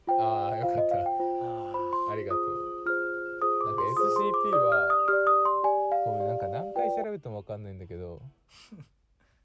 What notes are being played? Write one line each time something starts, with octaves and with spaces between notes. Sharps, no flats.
F4 C5 G5
F4 C5 F5
D#5
F5
G5
F4 C5
F4 C5 B5
C6
F4 G#4 C5 D#6
F4 G#4 C5 F6
F4 G#4 C5 D#6
D6
C6
F4 G#4 C5 D#6
C6
D6
G4 D5 D#6
F6
D#6
G4 D5 F6
D#6
C6
G4 D5 G#5
F5
G4 D5
F4 B4 D5 G5